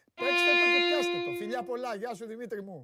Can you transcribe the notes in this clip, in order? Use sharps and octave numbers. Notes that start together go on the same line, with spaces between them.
F4